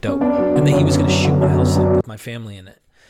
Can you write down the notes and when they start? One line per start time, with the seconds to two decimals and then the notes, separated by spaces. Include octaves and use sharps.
0.07 C#4
0.21 B3 D4
0.38 F#3
0.55 D3
0.72 F#2 C#4
0.90 B3
1.07 F#3
1.25 D3
1.41 F#2
1.59 B3
1.76 F#3 D4